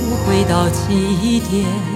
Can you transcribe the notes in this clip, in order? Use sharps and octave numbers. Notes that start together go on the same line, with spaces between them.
G#2
G3